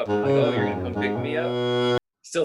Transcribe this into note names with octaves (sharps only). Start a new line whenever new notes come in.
G#2
C#3
B2
G#2
F#2
G#2
B2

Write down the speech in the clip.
up. I'm like, oh, you're going to come pick me up? Still